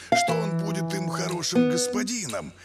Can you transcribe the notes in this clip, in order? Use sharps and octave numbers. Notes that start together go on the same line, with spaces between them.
F5
E3
B3